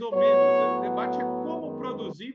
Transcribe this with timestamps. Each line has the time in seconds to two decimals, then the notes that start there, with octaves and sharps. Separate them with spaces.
0.12 A2 F#3 B3 C#5
1.60 F#2 D#3 G#3 B3